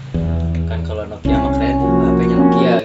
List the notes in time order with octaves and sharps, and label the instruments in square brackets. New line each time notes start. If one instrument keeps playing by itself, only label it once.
[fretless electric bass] E2
[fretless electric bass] C2 C3 [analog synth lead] C#4
[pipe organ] F3 A#3 F#4
[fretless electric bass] C4 [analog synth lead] C#4